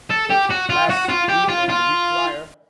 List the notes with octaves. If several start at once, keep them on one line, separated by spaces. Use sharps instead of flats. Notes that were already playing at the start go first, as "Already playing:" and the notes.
A4
G4
F#4
F4
F#4
F4
G4
F4
F4